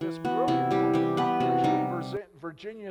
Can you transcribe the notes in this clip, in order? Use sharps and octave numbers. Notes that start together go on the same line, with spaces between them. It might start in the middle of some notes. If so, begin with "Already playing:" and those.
E3
B3 F#4
C3 E4
G3 G4
E3 G4
B3 B4
C3 F#4
G3 D#4